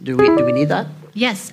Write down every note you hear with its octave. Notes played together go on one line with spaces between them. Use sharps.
G#4
E4
D5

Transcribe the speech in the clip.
Do we do we need that? Yes.